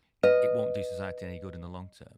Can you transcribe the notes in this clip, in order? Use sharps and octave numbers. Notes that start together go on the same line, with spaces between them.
B4 D#5